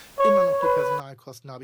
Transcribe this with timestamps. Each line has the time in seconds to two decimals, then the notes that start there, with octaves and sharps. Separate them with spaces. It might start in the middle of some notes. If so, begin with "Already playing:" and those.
0.17 C#5
0.60 B4